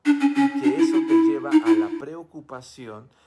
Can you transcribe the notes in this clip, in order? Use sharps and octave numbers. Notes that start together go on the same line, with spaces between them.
D4
C#4
C#4
D4
E4
E4
E4
D#4
E4